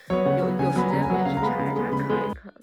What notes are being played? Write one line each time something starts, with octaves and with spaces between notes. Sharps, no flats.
F#3 B3 C#5
C#3 F#5
F#3 B3
C#3 G#5
F#3 B3 B5
C#3 A#5
G#5
F#3 B3 F#5
C#3 F5
A#5
G#3 B3 B5
C#3
G#3 B3
C#3 B5
G#3 B3